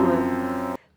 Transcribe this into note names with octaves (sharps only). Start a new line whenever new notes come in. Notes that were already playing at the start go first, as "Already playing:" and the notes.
Already playing: F#2 F3 C4